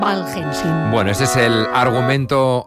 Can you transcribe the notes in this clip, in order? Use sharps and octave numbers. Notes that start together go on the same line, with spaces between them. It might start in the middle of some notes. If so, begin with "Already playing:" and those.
Already playing: A3 C#4 F#4
A3 C#4 F#4 A5
B3 F#4 E5
A3 F#4 E5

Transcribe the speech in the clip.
Valgensin. Bueno, ese es el argumento